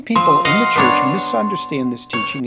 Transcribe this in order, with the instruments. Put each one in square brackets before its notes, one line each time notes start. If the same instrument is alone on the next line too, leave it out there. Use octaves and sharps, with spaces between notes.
[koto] F3 [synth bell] C6
[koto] D#5 F5 F#5
B3 D4 C#5
C#5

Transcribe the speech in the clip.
people in the church misunderstand this teaching